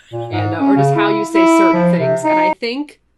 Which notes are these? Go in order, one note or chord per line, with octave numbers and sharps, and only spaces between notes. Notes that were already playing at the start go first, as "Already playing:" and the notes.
A#2
G#2
C#4
C#3
E4
E4
F3
C3
D#4